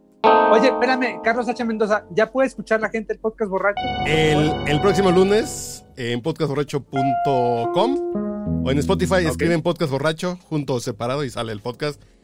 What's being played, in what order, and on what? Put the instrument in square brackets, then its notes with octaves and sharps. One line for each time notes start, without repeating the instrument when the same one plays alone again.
[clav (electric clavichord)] A3 A#3 C4 D#4
[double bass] G1 C#2 [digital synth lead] F#5
[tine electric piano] F5
F4
G#3
E2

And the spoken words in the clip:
Oye, espérame, Carlos H. Mendoza, ¿ya puede escuchar la gente el podcast borracho? El, el próximo lunes en podcastborracho.com o en Spotify escriben podcast borracho junto o separado y sale el podcast